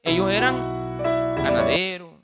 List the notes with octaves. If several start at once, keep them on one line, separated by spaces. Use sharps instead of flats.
B1 B2 F#3 B3 E4 E5
F#4 F#5
D5
E4 E5
E2 C#3 G3 B3 E4 E5
D5
C#5